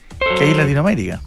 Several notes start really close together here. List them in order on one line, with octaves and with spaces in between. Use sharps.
C5 A4 F#3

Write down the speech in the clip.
que hay en Latinoamérica.